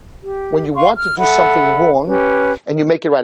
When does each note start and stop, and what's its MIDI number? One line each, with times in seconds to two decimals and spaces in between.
0.22 0.66 67
0.75 0.89 77
0.75 0.89 84
0.75 0.89 85
0.96 1.14 89
1.18 1.90 69
1.18 1.90 76
1.18 1.90 78
1.18 1.90 83
2.07 2.52 61
2.07 2.52 67
2.07 2.52 71